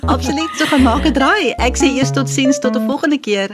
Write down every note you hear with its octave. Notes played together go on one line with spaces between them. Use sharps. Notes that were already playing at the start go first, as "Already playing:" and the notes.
E2
G#5
D#6
D#2
B1
F5
C2
C#4
C#3
D5
A3